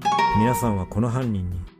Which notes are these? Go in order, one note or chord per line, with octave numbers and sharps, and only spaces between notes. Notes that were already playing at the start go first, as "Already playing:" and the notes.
G#5
C#6
A#4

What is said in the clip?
皆さんはこの犯人に